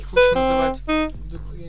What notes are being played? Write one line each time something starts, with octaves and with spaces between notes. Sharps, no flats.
B4
C4
D#4